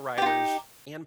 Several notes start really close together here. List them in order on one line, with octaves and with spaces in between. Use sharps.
G4 F4 D#4